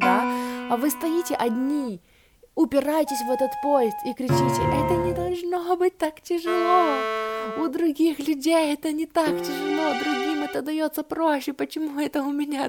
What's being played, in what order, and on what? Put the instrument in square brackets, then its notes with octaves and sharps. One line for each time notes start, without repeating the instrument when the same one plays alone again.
[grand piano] B3 C6 F6 C#7 D7 E7
[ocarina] G#5
[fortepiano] A#2 [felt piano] C#3 [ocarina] C#5 [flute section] E5 A#5 C6
[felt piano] D2 A2 [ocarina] C5
[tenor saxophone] A3
[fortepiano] F3 [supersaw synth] G4 F#5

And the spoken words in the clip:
да, а вы стоите одни, упираетесь в этот поезд и кричите, это не должно быть так тяжело, у других людей это не так тяжело, другим это дается проще, почему это у меня